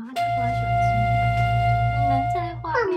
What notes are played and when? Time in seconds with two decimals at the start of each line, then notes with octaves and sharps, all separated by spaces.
0.16 B1 A#2 F5